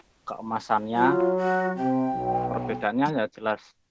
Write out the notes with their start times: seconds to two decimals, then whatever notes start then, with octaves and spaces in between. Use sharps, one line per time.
0.95 F#3 F4
1.37 F#4
1.77 C3 G5
2.14 B1